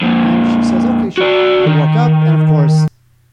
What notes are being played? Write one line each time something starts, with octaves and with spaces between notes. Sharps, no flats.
F2 A#2
F#4 D5
D#3